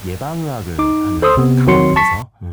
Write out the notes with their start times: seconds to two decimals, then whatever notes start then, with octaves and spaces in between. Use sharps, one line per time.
0.79 D#4 D6
1.22 A4 C5 C6 D#6 E6
1.37 C3 B3
1.67 D#3 F#3 C4 F#4 C6 C#7
1.96 A5 C#6 B6